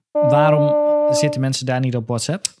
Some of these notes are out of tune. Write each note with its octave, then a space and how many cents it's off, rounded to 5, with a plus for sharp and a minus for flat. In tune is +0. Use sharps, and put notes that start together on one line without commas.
D4 +20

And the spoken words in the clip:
waarom zitten mensen daar niet op WhatsApp?